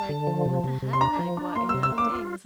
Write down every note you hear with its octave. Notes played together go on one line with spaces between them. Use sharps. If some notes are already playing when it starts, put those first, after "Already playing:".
Already playing: A5
D3
F3
C3
C3
C3
C6
D4 A#5
F3
D4
A#3 C6
C3 E6
E6
A#3
D6
F4